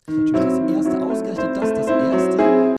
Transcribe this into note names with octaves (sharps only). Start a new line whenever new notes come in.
D#3
F#3 C4 E4
D#3
F#3 C4 E4
A3
C4 E4 C5
A3
C4 E4 C5
F#3
C4 E4 G#4